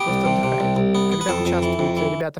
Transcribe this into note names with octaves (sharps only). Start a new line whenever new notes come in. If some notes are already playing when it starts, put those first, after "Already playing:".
Already playing: B3 G4
C2
C3
C3
C2
C2
B3
B3
B4
F2 A4
F2
E3
F2
E3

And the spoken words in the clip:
просто отдыхает. Когда участвуют ребята